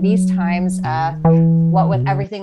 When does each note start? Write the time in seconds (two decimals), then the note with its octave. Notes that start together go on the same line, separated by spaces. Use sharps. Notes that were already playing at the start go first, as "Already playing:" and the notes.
Already playing: F#3
0.85 B2
0.99 C#3
1.12 D#3
1.25 E3
1.94 B2
2.04 C#3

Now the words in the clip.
these times, uh, what with everything